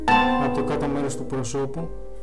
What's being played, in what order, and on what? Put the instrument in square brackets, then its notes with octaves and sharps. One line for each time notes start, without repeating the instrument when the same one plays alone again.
[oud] B3 C4 [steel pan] A5